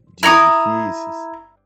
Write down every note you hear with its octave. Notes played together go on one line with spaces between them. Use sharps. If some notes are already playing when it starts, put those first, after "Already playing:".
E4 A#5 C#6 D#6